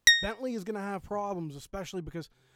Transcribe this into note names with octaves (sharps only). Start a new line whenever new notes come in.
A#6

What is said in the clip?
Bentley is going to have problems, especially because